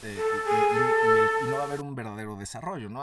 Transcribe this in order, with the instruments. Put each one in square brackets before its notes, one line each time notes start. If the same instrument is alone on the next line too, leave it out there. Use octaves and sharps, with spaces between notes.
[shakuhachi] A4
G#4
A4